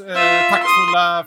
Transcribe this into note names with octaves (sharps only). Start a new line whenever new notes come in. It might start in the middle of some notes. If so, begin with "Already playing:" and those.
F4 E5
C6 D#6